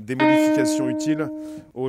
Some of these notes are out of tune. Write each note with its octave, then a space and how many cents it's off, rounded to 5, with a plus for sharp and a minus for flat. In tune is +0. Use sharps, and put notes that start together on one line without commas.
D#4 -20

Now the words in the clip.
des modifications utiles aux